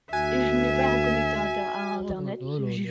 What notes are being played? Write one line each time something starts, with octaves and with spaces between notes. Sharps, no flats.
D2 F#4 E5 G#5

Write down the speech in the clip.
et je n'ai pas reconnecté à, Inter- à Oh là Internet. là là J'y là.